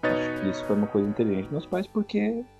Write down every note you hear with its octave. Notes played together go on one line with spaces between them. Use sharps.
B2 D#4 B4 C#5 D#5 A6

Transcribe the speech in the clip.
Acho que isso foi uma coisa inteligente dos meus pais, porque